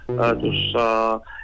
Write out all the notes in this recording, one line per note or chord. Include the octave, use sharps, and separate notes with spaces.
B2
B1
G1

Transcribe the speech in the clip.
α, τους α,